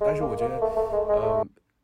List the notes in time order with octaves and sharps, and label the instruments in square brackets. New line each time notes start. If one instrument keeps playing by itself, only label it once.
[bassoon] G#3
A#3
A#3
A3
A3
G#3
G#3
A3